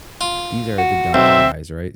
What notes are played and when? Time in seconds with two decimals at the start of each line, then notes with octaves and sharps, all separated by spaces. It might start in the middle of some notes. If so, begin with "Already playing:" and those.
0.21 F4
0.78 F#4
1.14 B1 C4 E5